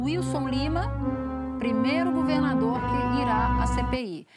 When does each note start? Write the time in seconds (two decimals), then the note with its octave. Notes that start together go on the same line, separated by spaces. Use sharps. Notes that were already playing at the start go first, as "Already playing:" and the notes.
Already playing: C#2 C3
0.18 C4
0.47 B1 A2 C#4
1.03 D2 C#3 C4
1.59 A1 G2 C4
2.17 F#1 E2 C#3
2.73 A#1 A2 B3
3.29 B1 A2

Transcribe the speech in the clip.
Wilson Lima, primeiro governador que irá à CPI.